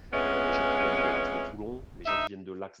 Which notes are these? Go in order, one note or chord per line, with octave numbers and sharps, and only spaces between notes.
F2 E3 G#3 B3 C#4
D2 D#4 E5